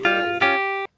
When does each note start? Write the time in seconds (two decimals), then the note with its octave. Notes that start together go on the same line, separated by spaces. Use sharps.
0.05 G3 F4
0.41 C#4 F4 G4